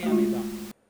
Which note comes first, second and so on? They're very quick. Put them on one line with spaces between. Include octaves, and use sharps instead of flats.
A3 F#4 G#3 F4